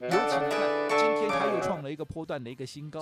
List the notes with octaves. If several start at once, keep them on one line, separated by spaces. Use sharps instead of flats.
B2
C#3 A4 D5 F#5
D3
C#3
D3
E4 G#4 B4 D5
D3 A4 E5 A5 C#6
C#3 C#5 G#5 D6
C#3
B2
F#3